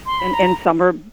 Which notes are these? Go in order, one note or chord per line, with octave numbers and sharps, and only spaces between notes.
C6
B5
A#5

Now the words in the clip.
and and some are